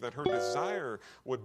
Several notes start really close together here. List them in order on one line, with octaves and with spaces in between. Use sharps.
F#4 D5 F5 B4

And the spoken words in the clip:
that her desire would